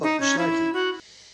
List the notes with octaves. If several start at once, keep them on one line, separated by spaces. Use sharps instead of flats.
D#4
C#4
E4
F#4